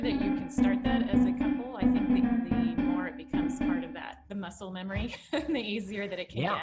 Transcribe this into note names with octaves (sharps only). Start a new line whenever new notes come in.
D4
C#4
C4 D4
B3 C#4
A#3 C4
B3 C#4
C4 D4
B3 C#4
C4 D4
B3 C#4
A#3 C4
A#3 C4
C4 D4
C4 D4
C4 D4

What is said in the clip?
that you can start that as a couple, I think the, the more it becomes part of that, the muscle memory, the easier that it can yeah.